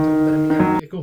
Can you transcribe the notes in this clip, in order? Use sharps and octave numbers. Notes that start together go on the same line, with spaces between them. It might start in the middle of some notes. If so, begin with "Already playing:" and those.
Already playing: D#3
D#3
F#3